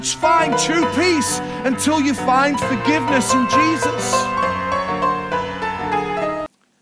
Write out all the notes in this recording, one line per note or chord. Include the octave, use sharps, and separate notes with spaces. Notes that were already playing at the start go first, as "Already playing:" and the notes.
Already playing: C3
F4 F5
D#3 F#3 A#3
B4 B5
G2 B4 B5
D3 F#3 B3
G2
D3 F#3 B3
B5
A#2 C5 C6
A#4 A#5
G3 B3 B4 B5
C5 C6
A#2 C5 C6
B4 B5
G3 B3
C5 C6
C#6
F#2 C5 C6
C#5 C#6
D3 F#3 A#3
C5 C6
F#2 B4 B5
A4 A5
D3 F#3 A#3
G#4 G#5
E5
D#4 D#5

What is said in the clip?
find true peace until you find forgiveness in Jesus.